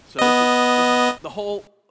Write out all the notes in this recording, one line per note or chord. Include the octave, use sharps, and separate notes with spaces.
B3 D#5